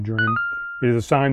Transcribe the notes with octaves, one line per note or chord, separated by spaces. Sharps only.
F#6
D#6
F6